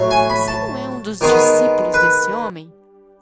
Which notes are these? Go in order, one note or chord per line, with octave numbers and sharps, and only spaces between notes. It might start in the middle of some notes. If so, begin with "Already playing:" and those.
Already playing: A2 F#3 A3
G#5
B5
A5
D#3 G#3 B3
B4